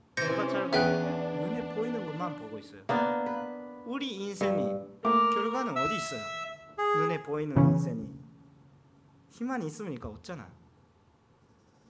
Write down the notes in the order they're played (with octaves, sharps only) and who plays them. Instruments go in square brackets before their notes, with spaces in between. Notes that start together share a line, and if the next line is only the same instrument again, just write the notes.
[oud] C3 E3 [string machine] C#4 [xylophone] G6 A#6 C#7
[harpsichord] E2 [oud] C#4 G#4 [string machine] D4 [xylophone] E5 G5 F#6
[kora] A#3 B3 D4
B4
G2
[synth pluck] A3 A#3 [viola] A#4 [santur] D6
[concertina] E5 E6
G#4
[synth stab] F#2 C#3 E3 C#4